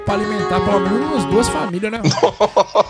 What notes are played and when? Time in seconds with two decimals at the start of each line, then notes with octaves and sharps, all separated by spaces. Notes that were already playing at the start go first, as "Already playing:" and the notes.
Already playing: G#4
0.09 F#4
0.23 F#4
0.39 F#4
0.55 F#3
0.71 C#4
0.85 F#4
1.01 F#3
1.17 C#4
1.32 F#3 A#4
1.47 C#4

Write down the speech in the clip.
pra alimentar pelo menos umas duas famílias, né?